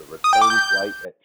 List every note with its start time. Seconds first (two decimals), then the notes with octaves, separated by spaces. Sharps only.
0.24 D#6
0.33 G5
0.42 D6
0.50 G6